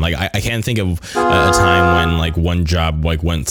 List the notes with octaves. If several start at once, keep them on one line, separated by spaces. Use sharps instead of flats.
B3 F4 G#4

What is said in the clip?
Like I, I can't think of a, a, time when like one job like went